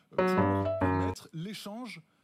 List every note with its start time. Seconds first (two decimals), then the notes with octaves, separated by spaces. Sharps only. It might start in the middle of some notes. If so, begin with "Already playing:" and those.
0.18 F#3
0.37 G2
0.65 E5
0.81 F#2